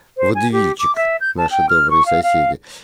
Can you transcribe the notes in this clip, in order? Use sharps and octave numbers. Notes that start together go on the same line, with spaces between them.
C5
G#5
G4
D6
E5
G6
A5
G5
F6
C#6
F5
F5